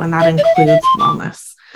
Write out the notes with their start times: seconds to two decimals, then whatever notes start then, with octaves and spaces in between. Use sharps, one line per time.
0.20 E5
0.37 D5
0.44 E5
0.55 F#5
0.67 E5
0.83 C6
0.99 D6